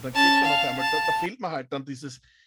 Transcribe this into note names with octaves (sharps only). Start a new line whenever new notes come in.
C#4 A5
F5
A5